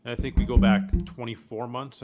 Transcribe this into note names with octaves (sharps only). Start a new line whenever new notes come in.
A3
G#3
G3
F3